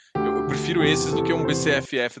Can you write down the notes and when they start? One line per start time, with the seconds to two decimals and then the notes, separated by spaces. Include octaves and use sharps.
0.15 D2 D3 G4
0.47 D2 D3
0.80 E2 C3 E3 G4
1.12 E2 C3 E3 A4
1.38 A4
1.45 E2 C3 E3 C5